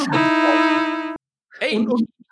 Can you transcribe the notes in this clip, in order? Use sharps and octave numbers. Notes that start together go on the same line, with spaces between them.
D#4 E4